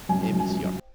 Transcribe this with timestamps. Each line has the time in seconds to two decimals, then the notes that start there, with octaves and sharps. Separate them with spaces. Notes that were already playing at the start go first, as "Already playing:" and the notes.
0.09 F#2 G#5
0.25 G#5
0.30 F#2
0.40 G#5
0.50 F#2